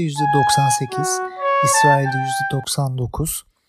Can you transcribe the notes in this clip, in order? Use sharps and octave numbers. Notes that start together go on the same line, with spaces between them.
G#5
F#4
C#5
A5
G5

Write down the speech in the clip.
%98, İsrail'de %99,